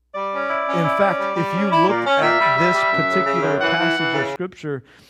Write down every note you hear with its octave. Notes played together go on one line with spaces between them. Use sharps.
G3 D5
C#4
E4
C#4
E4
C#4
G3
G3
C#4
E4
A#2
C#4
A#2 E5
G3
G3
G3
F#2
C#3
C#3
F#2
E3 F#5
E3
E3
C#3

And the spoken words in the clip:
In fact, if you looked at this particular passage of Scripture,